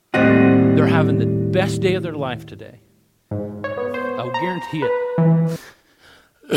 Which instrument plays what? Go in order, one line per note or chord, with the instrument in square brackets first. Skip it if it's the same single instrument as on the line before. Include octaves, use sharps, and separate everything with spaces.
[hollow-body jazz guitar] D#2 A2 G3 C4 D#5 F#5
[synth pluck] G#2
C#5
B3
C5
A#5
B4
E3